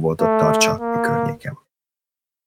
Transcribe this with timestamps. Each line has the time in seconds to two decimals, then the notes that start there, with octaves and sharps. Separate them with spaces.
0.21 A3
0.79 A#3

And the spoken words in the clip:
voltot tartsa a környéken.